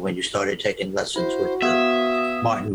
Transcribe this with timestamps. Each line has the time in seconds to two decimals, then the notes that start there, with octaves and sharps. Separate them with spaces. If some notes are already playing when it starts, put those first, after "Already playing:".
1.16 E4 F#4 C5
1.62 B3 E5 F5 D#6 G#6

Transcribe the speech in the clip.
when you started taking lessons with the Martin